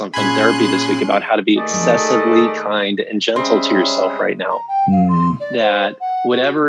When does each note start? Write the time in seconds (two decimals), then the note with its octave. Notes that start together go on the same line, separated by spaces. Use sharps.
0.14 A#2 C#4 G#4 G#5 B5 C6 F#6 G#6
1.57 D#2 A3 G#4 A4 D5 D#5
3.36 G3 G#3 C4 C#4 G#4 E5
4.50 A#5
4.68 G5
4.92 F5
5.09 C6
5.40 D5
5.60 C5
6.00 F#5
6.30 F#4